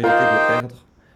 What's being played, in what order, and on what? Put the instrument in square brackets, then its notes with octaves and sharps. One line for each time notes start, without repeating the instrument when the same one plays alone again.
[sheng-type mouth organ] D#4 G4 C5 G5 [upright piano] F4 A#4